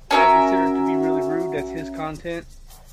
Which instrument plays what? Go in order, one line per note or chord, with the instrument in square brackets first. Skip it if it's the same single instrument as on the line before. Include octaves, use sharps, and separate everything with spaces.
[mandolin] C#4 A#4 E5 [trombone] F#4